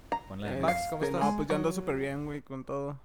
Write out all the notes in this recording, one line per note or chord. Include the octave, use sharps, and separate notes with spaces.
A#5
F5
A#4
G#3
F#3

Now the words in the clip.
Ponla de Eh. Max, ¿cómo Este, estás? No, pues yo ando súper bien, güey, con todo.